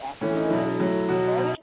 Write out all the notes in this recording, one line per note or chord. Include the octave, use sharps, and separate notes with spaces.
A2 E3 C#4
D#4
B2 F#3 E4
A2 F#3
B2 F#3 F#4
B2